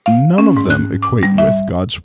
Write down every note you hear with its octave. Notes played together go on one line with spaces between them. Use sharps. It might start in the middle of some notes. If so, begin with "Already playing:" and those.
F5
C#4
G#2
F#6
D6
G3
E5